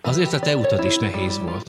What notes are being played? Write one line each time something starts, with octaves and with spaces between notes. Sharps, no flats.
E3
G4
D5
C#5
E4
G3
F4